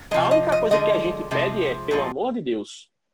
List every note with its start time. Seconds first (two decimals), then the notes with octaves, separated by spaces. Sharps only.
0.11 G#3 D#5
0.14 C3 F3
0.31 D#5
0.52 D#5
0.71 D3 F3 G#3 D#5
1.31 C3 F3 G#3
1.91 A#2 F3 G#3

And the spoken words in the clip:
A única coisa que a gente pede é, pelo amor de Deus,